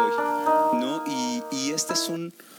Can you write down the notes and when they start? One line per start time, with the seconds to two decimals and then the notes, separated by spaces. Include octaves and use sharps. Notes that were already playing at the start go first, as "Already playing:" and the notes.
Already playing: A#3
0.18 D4
0.46 D#4
1.89 E4